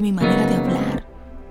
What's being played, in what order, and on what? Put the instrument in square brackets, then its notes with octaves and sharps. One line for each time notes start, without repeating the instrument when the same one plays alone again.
[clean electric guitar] C#3 F#3 B3 D#4 [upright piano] A#3
[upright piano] C4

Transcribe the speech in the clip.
mi manera de hablar.